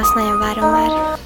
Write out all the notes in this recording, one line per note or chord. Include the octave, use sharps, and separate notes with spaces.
D#6
D#4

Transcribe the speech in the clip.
azt nagyon várom már.